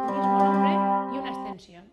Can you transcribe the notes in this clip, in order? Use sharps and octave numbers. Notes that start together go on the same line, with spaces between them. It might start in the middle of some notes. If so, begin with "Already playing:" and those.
Already playing: C4 G4
G3
G3
G3
G3